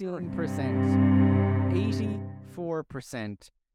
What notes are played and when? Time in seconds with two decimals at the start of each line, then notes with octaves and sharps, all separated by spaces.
0.21 G2 C3